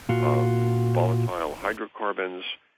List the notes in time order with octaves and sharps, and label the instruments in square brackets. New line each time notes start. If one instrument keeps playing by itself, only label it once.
[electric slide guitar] A#2 F4 F#4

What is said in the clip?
um, volatile hydrocarbons,